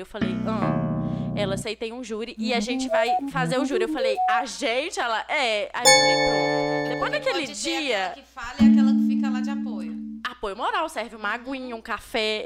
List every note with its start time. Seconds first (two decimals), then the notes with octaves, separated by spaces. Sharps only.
0.21 B1 A3
0.62 D#2
2.38 A3
2.53 G#3
2.67 C4
2.90 E5
3.07 F#5
3.20 C#4
3.33 E3
3.56 C4
3.71 F#4
3.87 D#4
3.99 C5
4.17 F#5
5.85 D3 C5 G#5 A6 C#7
8.59 A3 D4